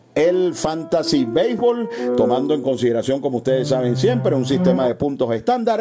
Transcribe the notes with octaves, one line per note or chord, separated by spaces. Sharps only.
E4
F4
A#4
B3 F#4
D3
C3
F#3